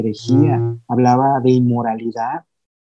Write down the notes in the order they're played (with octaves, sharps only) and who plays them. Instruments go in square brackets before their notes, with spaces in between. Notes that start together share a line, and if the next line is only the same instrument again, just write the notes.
[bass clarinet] A#2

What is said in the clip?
herejía, hablaba de inmoralidad.